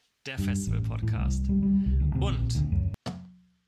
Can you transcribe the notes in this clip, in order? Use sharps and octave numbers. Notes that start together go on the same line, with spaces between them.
G2
A1
A2
C2
G3
G3
C2
D2
C3
A#1
D2
F#2